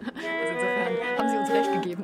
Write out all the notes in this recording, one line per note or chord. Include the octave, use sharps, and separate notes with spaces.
E4 G#4
A#4
B3 B4
C#5
C#5
A#3 B4
B3
C#4
C#4 A#4
C#4 G4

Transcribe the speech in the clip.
Also insofern haben sie uns recht gegeben.